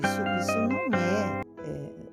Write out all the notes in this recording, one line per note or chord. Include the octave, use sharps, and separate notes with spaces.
G2 G3 C4 G5
F5
D#5
C5
G2 G3 C4 C5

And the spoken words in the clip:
Isso, isso não é, é